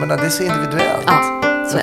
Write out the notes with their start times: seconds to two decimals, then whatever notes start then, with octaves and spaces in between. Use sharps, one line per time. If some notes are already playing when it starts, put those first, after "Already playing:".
Already playing: B4
0.18 D4
0.49 A3
0.79 G4
1.10 C4
1.42 D4